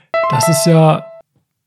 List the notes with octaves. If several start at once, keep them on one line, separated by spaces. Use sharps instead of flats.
E5
C6
A5
E5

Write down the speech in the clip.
Das ist ja